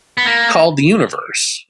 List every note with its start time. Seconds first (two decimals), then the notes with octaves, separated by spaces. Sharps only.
0.17 B3
0.26 A#3